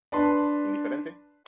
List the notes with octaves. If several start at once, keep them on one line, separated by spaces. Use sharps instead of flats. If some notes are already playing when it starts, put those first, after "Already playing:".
D4 B4 A5 C6